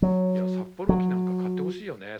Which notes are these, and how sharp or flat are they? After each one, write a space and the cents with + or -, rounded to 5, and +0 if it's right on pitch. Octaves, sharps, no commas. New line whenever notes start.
F#3 -5
F#3 -20